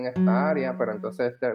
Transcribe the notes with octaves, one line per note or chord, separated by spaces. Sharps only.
F#3